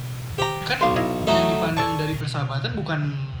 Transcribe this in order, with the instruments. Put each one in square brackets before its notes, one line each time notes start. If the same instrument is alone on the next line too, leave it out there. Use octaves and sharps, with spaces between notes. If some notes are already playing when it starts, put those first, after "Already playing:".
[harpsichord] G4 [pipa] C5 A#5
[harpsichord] B1 [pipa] F5 C6
[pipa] E4 D#5 F5
[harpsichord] F#3 A3 D#4
[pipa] A4 D5 A5 [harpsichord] C#6